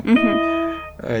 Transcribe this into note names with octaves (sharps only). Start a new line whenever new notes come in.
E4 D#5